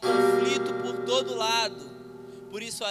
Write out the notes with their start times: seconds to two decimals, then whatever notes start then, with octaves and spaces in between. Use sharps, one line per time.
0.03 B2 F#3 G3 A#3 F5